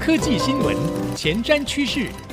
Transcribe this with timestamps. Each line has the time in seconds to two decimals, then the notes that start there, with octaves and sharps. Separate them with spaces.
0.21 B2 A3 D4 B4 B5
0.40 C5 C6
0.59 G2 F3 B3 D4
0.95 B2 G3 D4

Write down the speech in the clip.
科技新闻、前瞻趋势、